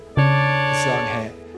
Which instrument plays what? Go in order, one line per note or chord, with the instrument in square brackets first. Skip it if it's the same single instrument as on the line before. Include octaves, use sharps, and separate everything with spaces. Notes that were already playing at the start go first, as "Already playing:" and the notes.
[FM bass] C#3 [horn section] D4 C#5 D5